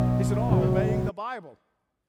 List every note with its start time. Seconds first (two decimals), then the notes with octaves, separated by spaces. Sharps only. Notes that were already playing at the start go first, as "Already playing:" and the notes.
Already playing: B1 B2 F#3 D#5
0.49 C#2 B2 F#3